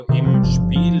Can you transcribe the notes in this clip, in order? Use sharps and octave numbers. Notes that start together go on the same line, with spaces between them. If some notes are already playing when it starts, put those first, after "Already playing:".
C3 D#3
C3 F3
G3
G1 F3
G1
F3